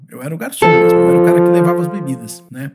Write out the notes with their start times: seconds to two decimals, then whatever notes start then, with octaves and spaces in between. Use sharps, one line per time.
0.62 F3 A4